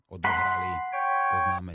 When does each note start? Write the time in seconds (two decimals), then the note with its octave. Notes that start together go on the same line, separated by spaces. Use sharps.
0.24 F#5 B5 C6
0.93 C#5 G5